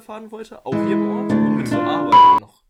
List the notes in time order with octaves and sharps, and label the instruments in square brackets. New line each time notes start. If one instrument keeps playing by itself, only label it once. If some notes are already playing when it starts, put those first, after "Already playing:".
[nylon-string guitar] E3 G#3
D2 D4
D4 F4
[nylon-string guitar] F#4 A#4 C#5 [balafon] B5